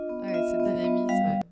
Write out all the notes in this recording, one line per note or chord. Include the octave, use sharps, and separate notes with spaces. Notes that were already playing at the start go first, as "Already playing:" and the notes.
Already playing: D4 F4 D#5
B3
D#5
F4 E5
B3
B3
G3 F5